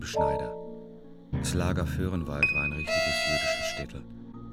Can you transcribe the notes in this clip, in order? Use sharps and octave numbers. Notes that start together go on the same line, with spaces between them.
A4 D5 D#5 A5 A#5
D#2 C3 G3 A#3
D#7
E5 F5